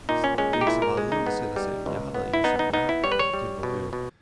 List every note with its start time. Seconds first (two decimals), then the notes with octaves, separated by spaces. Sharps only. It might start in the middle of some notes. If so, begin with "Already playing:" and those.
0.09 A#2 D#4
0.24 C#4
0.38 G#3 C#4
0.53 D#4
0.61 G4
0.67 A#2 E4
0.82 A#4
0.97 G#3
1.12 D#4
1.26 B3
1.56 G3
1.86 C#2
2.14 B3
2.34 E4
2.44 B3 D#4
2.59 D#4
2.74 B3 D#4
2.89 E4
3.04 G3 C#5
3.12 B4
3.19 C#5
3.33 G3
3.63 B2
3.93 B2